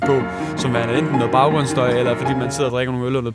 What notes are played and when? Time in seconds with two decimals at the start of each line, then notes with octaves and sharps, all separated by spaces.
0.02 F#2 F5
0.21 F#2
0.40 D#3
0.59 F#2
0.76 F#2
0.95 D#3
1.14 F#2 G#5
1.32 D#3
1.51 F#2
1.70 D#3
1.88 F#2
2.06 F#2
2.25 C#3 G#5
2.44 C#3